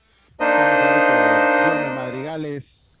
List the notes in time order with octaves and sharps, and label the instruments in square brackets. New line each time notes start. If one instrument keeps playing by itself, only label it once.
[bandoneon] A#3 D4 D#4 C5 D#5